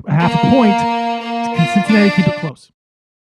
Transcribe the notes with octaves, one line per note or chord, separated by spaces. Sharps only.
A#3
A#3
F4
D4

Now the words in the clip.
half a point. Can Cincinnati keep it close?